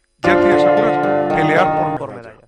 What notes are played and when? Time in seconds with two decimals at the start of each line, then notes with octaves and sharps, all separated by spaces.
0.24 F3 D4 F4
0.51 D3
0.77 D3
1.03 G2
1.30 D#3
1.56 D#3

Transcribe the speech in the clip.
ya te aseguras pelear por medalla.